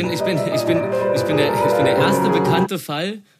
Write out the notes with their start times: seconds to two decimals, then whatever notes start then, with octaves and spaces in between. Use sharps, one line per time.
0.04 A#2 B4
0.19 G3 D#5
0.36 G3 E5
0.52 A#2 D#5
0.67 A#2
0.76 D5
0.83 G3
0.92 C5
1.00 G3 B4
1.16 A#2
1.31 A#2 G#4
1.40 A4
1.49 G3 A#4
1.60 B4
1.64 G3
1.72 F4
1.80 A#2 G4
1.97 C#3 C5
2.12 F#3 A#4
2.28 F#3 G#4
2.45 C#3 G4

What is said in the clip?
Ich bin, ich bin, ich bin, ich bin, der, ich bin der erste bekannte Fall,